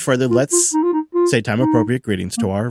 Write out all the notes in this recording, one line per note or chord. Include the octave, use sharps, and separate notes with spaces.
F4
F4
D#4
F4
D#4
F4
D#4
A#3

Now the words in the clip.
further, let's say time appropriate greetings to our